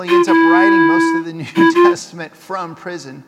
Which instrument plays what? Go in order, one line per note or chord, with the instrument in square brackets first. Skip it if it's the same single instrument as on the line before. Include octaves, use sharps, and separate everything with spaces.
[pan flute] F4
E4
E4
F4